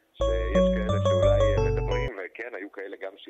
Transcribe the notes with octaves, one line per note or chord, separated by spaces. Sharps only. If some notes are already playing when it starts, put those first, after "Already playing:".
A1 C#5
F#3 C#5
G2 D5
C#5
G1 D5
C#5
B2 A4
B2 B4